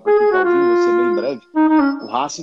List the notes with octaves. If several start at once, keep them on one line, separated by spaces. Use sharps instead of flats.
G#4
G#4
F#4
F4
D#4
D#4
C#4